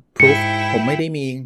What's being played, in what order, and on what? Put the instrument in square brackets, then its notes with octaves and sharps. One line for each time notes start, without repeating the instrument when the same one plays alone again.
[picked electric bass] G#2 [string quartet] E4 G5 [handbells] C#7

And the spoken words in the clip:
proof ผมไม่ได้มี